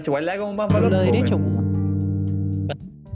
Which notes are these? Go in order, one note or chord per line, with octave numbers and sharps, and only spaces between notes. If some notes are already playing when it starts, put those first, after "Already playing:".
G2 D3 D#3